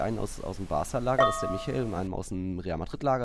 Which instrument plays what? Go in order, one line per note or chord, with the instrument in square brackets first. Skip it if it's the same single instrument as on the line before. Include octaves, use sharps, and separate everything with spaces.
[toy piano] E5 C#6 D#6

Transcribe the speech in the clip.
Einen aus, aus dem Barca-Lager, das ist der Michael, und einen aus dem Real Madrid-Lager,